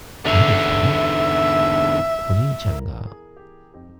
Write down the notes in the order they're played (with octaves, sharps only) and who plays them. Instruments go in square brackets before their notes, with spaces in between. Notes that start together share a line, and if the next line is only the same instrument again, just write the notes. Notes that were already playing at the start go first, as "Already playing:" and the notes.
[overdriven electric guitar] E2 D3 [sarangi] E5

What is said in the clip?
あ、あれでしょうね。おじいちゃんが、